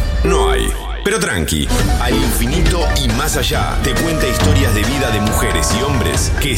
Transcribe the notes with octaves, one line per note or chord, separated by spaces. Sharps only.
G4
B3 B4
F#5
A#3 E4 A4
G1 E4 B4 C7
D5 E5 F#5 A#5 F6
A#3 D#5
F#2
D3 A3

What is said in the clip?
No hay. Pero tranqui, al infinito y más allá te cuenta historias de vida de mujeres y hombres que